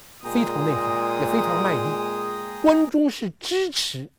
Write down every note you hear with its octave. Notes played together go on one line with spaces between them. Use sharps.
A#2 G#3 G#4 G5 A#5 D#6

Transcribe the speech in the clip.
非常内行，也非常卖地。关中是支持